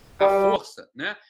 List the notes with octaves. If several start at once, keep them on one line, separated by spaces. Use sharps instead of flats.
G3